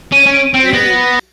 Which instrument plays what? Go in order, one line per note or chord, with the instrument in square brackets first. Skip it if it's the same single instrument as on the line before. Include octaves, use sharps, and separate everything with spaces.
[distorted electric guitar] C#4 [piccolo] D#7
[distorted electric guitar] C#4
[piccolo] D7
D#7
[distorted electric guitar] C4 [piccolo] D7
[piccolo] B6
[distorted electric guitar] B3 [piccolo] A#6